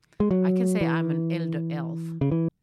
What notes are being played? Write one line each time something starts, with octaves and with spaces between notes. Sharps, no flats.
G#3
F#3
E3
C#3
E3